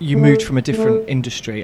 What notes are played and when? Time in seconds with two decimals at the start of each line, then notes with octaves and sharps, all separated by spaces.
0.14 A3
0.72 A3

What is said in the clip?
you moved from a different industry.